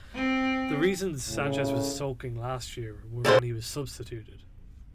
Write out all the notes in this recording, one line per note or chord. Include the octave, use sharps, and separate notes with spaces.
C4
A2 C#3
A2 D3 G#3 A4 C5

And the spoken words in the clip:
the reasons Sanchez was sulking last year were when he was substituted.